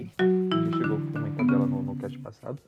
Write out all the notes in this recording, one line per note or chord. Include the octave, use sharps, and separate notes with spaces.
F#3 F#4
E3 E4
E4
D3 D4
D3 D4
B3
C#3 C#4